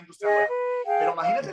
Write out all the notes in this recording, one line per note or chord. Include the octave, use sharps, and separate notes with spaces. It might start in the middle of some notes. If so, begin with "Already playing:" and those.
G#4 D#5
B4
G#4 F5 G5
F5